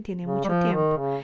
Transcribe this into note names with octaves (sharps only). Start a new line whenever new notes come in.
C#3
G3
F3
D#3
C#3